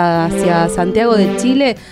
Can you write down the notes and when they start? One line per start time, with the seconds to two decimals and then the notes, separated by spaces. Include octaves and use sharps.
0.17 G3 E4
0.33 C5
0.47 A4
0.63 A4
0.78 B3
0.92 A4
1.07 G3 B3
1.23 B3
1.37 B4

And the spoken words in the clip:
hacia Santiago de Chile?